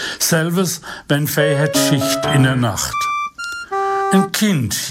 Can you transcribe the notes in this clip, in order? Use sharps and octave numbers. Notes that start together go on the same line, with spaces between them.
C#5
C#3 D#5
E5
D2 G7
D6
F6
G4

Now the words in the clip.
Selves, wenn Fee het Schicht in der Nacht. Ein Kind